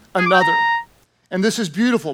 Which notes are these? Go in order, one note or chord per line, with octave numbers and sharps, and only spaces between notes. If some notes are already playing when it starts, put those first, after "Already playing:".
G#4
D6
G5
A#5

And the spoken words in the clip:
another. And this is beautiful.